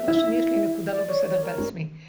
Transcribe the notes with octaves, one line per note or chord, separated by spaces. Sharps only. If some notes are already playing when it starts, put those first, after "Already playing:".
Already playing: E5
E4
D5
C#5
C#5
A#4